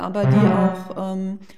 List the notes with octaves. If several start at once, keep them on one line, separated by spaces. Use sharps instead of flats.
C3
G#3
F#3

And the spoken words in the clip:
aber die auch ähm,